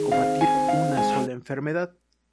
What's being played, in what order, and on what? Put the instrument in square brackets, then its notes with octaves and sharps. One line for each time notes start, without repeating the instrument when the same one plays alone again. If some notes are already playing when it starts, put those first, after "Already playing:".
Already playing: [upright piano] D#3 G#4
[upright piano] C4 [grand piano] F5
[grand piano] G#5
[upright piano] C4
[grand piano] F5
[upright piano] G#3 [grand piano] G#5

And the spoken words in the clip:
combatir una sola enfermedad.